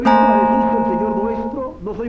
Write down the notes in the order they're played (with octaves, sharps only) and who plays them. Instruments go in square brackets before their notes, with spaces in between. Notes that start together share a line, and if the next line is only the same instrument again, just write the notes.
[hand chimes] A3 A#3 C5 G#5 A#5